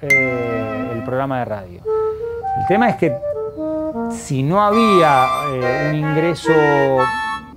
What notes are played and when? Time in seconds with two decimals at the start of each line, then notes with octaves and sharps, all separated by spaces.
0.10 C4 E5 C7
1.85 A4
2.19 A#4
2.43 G5
3.05 D5
3.21 D5
3.34 A4
3.56 D#4
3.93 A#3
4.72 C4 E5 C6 D6
5.62 F4 A#4 C5 D#5 E5 G5
6.01 C#4
6.45 E4 A#4
6.98 A5 C#6 E6